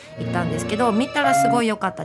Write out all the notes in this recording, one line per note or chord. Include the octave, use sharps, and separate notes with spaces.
F2 A#2 C#5
D5 E6
C#3 F5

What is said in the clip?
行ったんですけど見たらすごい良かった。